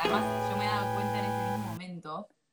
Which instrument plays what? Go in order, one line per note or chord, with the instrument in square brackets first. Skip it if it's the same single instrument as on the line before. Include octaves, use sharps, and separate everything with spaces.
[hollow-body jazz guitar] A2 G#4 [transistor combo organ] B4 G5 G#5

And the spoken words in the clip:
Además, yo me daba cuenta en ese mismo momento,